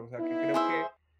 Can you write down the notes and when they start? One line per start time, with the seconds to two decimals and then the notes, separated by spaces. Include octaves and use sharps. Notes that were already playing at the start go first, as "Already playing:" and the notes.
0.18 B3 D#4 E4
0.54 G#4 C5 E5